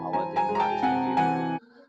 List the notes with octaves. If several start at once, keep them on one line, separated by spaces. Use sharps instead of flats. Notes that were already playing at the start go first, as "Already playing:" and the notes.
Already playing: C3 E3 G#5 A5 B5
C4 G#5 A#5
G#5 A#5
G#3
A#5
G5 A5
C3 F#5 G#5
E3 F#5 G#5